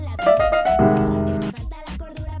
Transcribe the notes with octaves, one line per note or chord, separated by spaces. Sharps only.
F5
D5 E5
D#5 F5
D#5 F5
E5 F#5
C2 C3 D#3 G#3